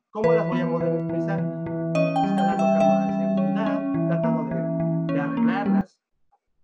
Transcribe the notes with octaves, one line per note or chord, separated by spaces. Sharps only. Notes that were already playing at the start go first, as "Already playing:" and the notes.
E3 B4
B3
E3
E3
E3
E3
C#4 D#5
G5
G3
G5
G3
E5
G3 E5
G3
C#4
C#4
E3
A#3
E3
E3
C#4
A#3
G3